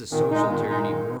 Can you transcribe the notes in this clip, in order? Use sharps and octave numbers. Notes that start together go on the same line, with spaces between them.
A#2 D#3
G#3 D#4
A#2 D#3
G#3 D#4
D#3